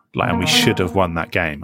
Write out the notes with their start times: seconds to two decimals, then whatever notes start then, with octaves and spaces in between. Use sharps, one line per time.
0.23 B2
0.33 A#3
0.43 D#3
0.53 B3
0.62 A#3